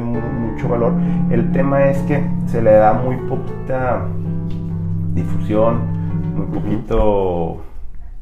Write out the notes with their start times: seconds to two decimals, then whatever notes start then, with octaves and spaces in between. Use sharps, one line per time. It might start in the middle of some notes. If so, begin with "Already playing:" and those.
0.14 D2 A4
0.44 A#4
0.60 C#3 F3
0.74 B4
1.05 D2
1.51 C#3 F3
1.96 A2 A#4
2.42 E3 G3
2.80 G#4
2.87 A2 A4
3.18 F#4
3.33 E3 G3
3.49 A4
3.79 G2
4.25 E3 G3
4.70 G2
5.16 E3 G3
5.61 G2 A4
6.07 D#3 F#3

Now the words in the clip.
mucho valor. El tema es que se le da muy poquita difusión, muy poquito...